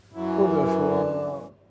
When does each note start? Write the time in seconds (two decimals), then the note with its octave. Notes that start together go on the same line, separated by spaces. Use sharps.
0.12 F#2 E3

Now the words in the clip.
或者说，